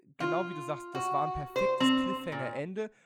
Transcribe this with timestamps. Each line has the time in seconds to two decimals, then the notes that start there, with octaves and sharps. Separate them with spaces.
0.20 F4
0.95 F#4
1.56 C5
1.80 C4
2.32 A#2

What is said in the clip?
genau wie du sagst, das war ein perfektes Cliffhanger-Ende.